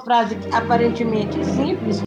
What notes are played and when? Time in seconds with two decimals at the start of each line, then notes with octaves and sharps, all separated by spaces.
0.22 F#2 D#3 G3 A#4
0.56 E4
0.90 F2 C#3 E3 G3 D#4
1.24 E4
1.58 G#2 E3 G3 F4